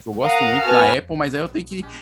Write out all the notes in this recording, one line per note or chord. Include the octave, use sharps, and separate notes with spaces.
A#4 F5 F#5 A#5 D#6
B3 F#4 G#5 A5 F6